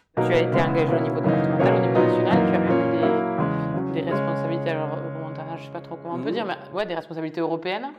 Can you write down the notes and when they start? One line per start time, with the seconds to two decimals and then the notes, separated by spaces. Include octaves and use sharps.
0.17 B2 F#3 A#3 D#4 A#4
0.52 C#3 G#3 B3 E4
0.88 B2 A#3 C#4 E4
1.24 F#2 C#3 E3 A#3 D#4
1.59 B2 F#3 A#3 C#4
1.95 A#2 F#3 B3 D#4
2.31 F#2 E3 A#3 D#4
2.67 A#2 A#3 C#4
3.02 F#3 A#3 E4
3.38 E2 C#3 G#3
3.74 C#3 F#3 C#4
4.09 C#3 G#3 C#4 G#4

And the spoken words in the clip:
Tu as été engagé au niveau départemental, au niveau national, tu as même eu des, des responsabilités, alors je sais pas trop comment on peut mhm. dire, mais ouais, des responsabilités européennes.